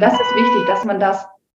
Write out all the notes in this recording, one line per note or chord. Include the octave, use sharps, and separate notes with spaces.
B4 B5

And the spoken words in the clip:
Das ist wichtig, dass man das